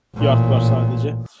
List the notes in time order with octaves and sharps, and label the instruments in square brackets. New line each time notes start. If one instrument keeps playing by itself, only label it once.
[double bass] A1 A#2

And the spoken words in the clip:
yard var sadece.